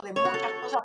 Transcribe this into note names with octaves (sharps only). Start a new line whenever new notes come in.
C#5
F#4
A4